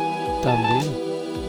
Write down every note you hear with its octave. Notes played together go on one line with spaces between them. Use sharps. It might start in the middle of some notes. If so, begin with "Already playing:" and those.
Already playing: G#5
A5
G#5
A5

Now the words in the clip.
También.